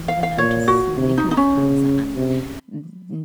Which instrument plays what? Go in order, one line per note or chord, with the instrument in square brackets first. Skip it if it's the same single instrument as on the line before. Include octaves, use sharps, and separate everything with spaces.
[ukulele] F5
F5
[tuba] A#2 [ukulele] C#5
[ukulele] F#4
[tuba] C3
[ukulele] D#4
D#4
C#4
[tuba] C#3
C3